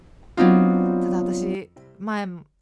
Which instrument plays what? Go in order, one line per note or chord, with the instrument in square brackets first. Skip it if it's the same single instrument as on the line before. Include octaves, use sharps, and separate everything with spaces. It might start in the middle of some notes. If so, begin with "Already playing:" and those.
[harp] F#3 B3 C4 D4 D#4 F4